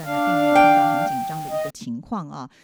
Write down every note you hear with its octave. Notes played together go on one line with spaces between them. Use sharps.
D4 F5
G5
D#5